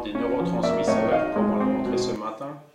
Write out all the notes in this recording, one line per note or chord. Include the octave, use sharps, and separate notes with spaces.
C#4
F3
A#3 D5 E5
A2 C#5 D#5
D#4 D#5 F5
G#3
C4
B2